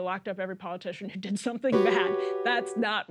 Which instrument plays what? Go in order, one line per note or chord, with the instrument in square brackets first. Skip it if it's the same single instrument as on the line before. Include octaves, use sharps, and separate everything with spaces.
[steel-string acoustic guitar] F#4 G4 B4 C#5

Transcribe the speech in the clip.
locked up every politician who did something bad. That's not